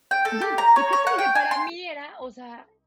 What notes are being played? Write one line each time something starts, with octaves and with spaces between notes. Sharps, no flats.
G5
A4
G4
A#5
C#5
C#5
F#5
G5
G#5
C6